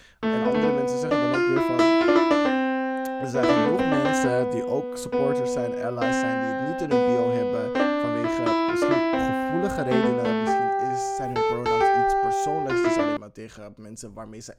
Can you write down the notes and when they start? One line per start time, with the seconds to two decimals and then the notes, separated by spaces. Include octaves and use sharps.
0.23 A3
0.45 B3
0.54 A3
0.63 B3
1.11 D4
1.34 F4
1.56 E4
1.79 E4
2.01 F4
2.08 D4
2.16 E4
2.31 D4
2.45 C4
3.34 B3
3.43 E4
3.49 D4
3.56 A3
3.64 B3
3.79 C4
3.92 D4
4.05 C4
4.24 B3
5.12 B3
6.01 C4
6.91 B3
7.75 C4
7.79 D4
8.24 E4
8.46 E4
8.68 F4
8.82 D4
8.91 E4
9.13 C4
9.91 A3
10.03 B3
10.25 A3
10.47 G4
11.36 A4
11.66 A4
11.80 G4
12.70 F4
12.84 E4
12.99 D4